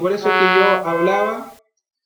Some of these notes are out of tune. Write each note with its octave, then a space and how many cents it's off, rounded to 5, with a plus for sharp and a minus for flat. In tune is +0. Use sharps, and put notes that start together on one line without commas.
F#3 +5
C5 -30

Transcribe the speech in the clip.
Por eso que yo hablaba